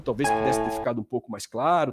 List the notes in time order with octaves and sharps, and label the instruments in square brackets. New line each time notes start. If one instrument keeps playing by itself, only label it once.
[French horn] A2 [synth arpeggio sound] G#5